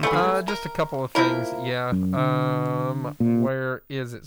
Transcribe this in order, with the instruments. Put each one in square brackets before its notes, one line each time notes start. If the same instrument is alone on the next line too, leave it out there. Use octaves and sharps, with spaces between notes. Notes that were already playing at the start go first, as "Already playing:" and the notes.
[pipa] A3 B3 G#4
A#4
F3 A#3 E4 A#4
[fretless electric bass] F#2
D3
A#2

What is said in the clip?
in theaters? Uh, just a couple of things. Yeah. Um, where is it?